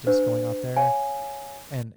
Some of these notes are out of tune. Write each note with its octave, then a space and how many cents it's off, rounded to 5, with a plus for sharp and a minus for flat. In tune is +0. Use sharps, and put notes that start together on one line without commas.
D4 +15 C5 -40
C#5 +0 F5 +0 G#5 +0